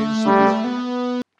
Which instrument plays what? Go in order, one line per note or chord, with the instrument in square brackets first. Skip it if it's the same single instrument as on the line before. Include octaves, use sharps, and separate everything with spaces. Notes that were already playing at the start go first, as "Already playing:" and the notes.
Already playing: [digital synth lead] A3
[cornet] G3
[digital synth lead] B3